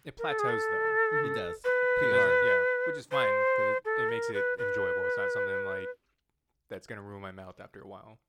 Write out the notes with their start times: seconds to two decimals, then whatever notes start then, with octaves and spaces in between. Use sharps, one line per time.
0.18 A#4
0.29 A4
0.39 G#4
0.49 A4
1.64 B4
3.11 C5
3.85 A4
4.09 A#4
4.33 B4
4.58 B4